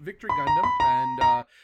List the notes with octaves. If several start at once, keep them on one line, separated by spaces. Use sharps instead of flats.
B5
A#5
B5
A#5
A#5